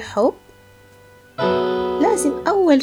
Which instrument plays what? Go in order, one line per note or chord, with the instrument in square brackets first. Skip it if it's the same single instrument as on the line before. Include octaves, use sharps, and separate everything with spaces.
[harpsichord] F#3 B3 G#4 A4 B4 E5